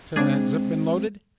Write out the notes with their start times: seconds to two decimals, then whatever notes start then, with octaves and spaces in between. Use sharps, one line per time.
0.16 C#3 G#3 C4 D4 G#4